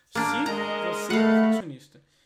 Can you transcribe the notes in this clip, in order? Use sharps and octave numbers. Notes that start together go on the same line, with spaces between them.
A#3 D4
G#3 A#4 D#5 A#5
A3 A4 F5 F#5 B5